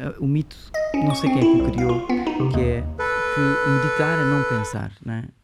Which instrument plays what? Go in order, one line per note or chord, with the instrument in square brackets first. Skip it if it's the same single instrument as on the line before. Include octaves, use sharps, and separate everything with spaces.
[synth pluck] D#5
C#4
C#6
C4
E4
C2
F5
F4
B3
D#4
C3
D#2
[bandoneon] A4 B4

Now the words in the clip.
uh, o mito, não sei quem é que o criou, que é que meditar é não pensar, não é?